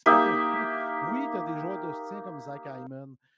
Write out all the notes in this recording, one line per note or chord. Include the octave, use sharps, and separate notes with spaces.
A#3 D#4 G4 E5